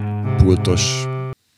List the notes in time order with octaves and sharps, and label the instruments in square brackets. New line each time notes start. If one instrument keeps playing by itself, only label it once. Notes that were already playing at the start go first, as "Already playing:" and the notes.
Already playing: [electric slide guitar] G#2
[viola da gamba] C3
C3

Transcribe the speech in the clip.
pultos,